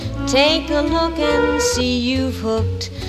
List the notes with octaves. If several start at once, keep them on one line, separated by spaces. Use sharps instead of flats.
C#4
E4
A#4 B4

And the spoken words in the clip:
Take a look and see you've hooked